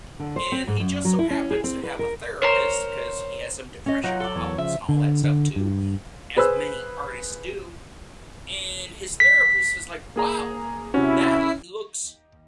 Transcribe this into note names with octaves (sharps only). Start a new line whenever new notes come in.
D3
C5
C4
G#2
F#2
F#3
E4
C#4
G#4
C4
B4
A#4
A#4 C5 C#5
C#4 D#5
F#3 D#4 F4 F#5
A4 D5
E2 C#5
C#3 F3 E5
D3
D3
G2
G#4 B4 C5 E6
B6
A#3 G#4 A#5
C3 C#4 E4 F#4